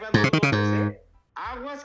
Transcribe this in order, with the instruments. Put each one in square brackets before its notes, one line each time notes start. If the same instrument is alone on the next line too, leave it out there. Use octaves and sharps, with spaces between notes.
[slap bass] G#2
C3
D#3
C#3
G#2